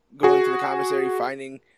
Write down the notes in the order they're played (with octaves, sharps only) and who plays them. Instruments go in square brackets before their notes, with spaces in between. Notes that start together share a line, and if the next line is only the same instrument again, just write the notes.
[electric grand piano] F#4 G#4